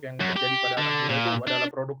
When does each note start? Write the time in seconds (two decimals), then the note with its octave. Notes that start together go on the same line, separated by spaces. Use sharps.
0.20 F#2
0.36 G4
0.78 D3
1.10 A#2
1.47 D4